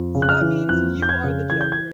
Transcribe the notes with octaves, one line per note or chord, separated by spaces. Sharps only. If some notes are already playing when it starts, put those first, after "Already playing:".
Already playing: F2
C#3
F#6
F6
E3
F2 F#6
F2
G6
G#6
C#3
E3 G#6
G6
G#6